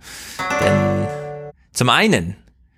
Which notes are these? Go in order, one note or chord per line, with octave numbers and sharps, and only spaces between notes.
F#3
D4
D3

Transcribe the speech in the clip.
denn zum einen,